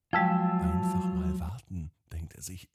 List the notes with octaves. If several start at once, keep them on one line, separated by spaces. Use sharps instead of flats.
F3 F#3 G#3 F4 G5 A5 E6